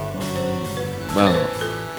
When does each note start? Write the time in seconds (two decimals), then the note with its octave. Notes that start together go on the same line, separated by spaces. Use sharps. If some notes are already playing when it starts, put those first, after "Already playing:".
Already playing: D3 E5
0.36 E3 C5
0.77 F2 B4
1.19 B3 B4
1.27 C5
1.34 B4
1.61 F4 A4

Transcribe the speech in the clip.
まあ